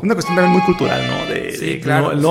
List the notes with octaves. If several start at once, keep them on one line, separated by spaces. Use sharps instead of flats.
G#4 G#5 C#6
D5 E5 F5